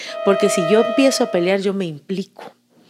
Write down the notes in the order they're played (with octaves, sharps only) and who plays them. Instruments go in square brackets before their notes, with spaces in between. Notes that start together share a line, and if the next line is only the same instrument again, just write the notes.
[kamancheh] D#5 E5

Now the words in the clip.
porque si yo empiezo a pelear, yo me implico.